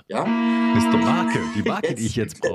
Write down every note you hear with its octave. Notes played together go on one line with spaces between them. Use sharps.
A#3 E4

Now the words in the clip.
ja. Das ist die Marke, die Marke, jetzt, die ich jetzt brauche.